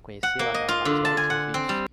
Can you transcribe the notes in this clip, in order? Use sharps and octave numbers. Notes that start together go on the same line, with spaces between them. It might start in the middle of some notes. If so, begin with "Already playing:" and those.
F#5
A#3
D#5
F4
D3
A5
G#5
F#5
C4
G3